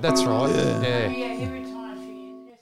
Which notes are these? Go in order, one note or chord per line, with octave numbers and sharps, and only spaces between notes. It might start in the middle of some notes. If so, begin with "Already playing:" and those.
C4 F#4 E5 C#6